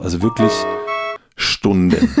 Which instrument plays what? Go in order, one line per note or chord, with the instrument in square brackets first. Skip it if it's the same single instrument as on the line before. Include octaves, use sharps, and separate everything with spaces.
[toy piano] F#5 A#5 D6
[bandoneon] F#2 D#4 F#4 [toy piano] G#4 E5
[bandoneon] E5 C#6